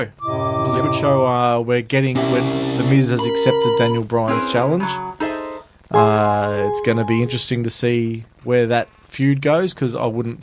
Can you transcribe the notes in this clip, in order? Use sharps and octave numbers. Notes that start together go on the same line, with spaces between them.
F#2 A2 C3 E4 D#5 D6
C3 C#4 E4 G4 E5
A#4 B5
C4 C#4 E4 G#4 A#4 B4
C#3 F#3
D#4 G#4 A4 C5 D#5 E5
G#4 G#5 C6